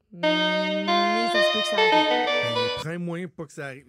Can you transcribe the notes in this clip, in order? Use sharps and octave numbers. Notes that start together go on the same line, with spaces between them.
D#4
F4
D#5
A4
D#4
B3
D5
B4